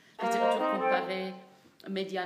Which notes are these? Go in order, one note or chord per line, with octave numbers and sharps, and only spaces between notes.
A#3 G4
C5 D#5 A#5
C4 D#4
A4 C5 G5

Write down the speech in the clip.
littérature comparée, médias,